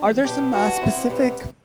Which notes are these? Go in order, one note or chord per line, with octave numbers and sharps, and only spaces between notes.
B2 G3 D4 G4
E3 G3 D4 F#4
C3 G3 C4 E4
C3 G3 B3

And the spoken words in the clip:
Are there some uh, specific